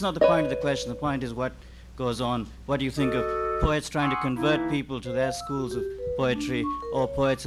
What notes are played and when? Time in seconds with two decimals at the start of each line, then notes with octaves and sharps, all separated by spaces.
0.21 B4 C#5 D#5
2.97 F#4 A4 D#5
4.01 F#5 G#5 C6 C#6 D#6 E6
4.35 E3 A#3 D#4 E4
5.05 C5
5.23 F5
5.40 E6
5.58 F#4
5.71 G4
5.98 B4
6.20 A3
6.36 D4
6.64 C#6
6.82 A#4
6.99 C#5
7.24 D6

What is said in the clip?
not the point of the question. The point is what goes on. What do you think of poets trying to convert people to their schools of poetry or poets